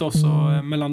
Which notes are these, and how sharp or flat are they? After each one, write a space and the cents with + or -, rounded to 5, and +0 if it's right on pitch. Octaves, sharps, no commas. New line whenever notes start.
D#3 -40